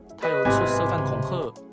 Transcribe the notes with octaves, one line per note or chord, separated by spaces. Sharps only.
B4 D#5
G#1 C3 E4 G#5
C#3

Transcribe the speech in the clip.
他有涉涉犯恐吓，